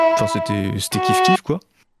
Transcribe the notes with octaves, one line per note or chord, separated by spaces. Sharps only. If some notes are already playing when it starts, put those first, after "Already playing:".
Already playing: E4
F#4